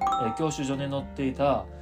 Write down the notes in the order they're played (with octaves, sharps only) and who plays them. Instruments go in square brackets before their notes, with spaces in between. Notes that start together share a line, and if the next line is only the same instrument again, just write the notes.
[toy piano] G5
D6
E6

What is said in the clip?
えー教習所で乗っていた、